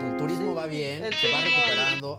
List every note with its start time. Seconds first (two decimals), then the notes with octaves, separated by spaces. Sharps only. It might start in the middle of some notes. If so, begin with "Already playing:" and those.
Already playing: C4 F4 G#4
1.12 D#4
1.24 E4
1.46 E4
1.67 E4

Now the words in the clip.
No, el turismo sí, va bien, se va recuperando.